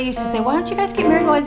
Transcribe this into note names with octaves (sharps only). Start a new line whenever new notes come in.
A#3
G#3
A#2 F3 A#3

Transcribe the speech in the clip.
used to say, "Why don't you guys get married while he's